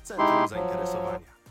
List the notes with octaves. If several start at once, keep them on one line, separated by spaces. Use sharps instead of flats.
G#3 D#4 E4 G4 C6
F3 F#3